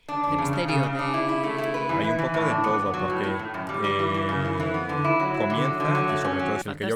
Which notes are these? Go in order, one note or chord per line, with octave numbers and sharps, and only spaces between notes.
D4
D4
C#3
C#3
C#3
C#3
D4
E4
E4
A3
E4
B4
E3
E4
E3
A2
D4
B3
B3
F#3
A2
A2
A2
F#2
G3
G3
E3
E3
C#3
E3
E3
B3
D3
E4
F#3
E4
D3
F#3
D3
F#3
A3
C#4
F#3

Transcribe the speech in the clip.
De misterio, de... Hay un poco de todo, porque eh, comienza, y sobre todo es el que yo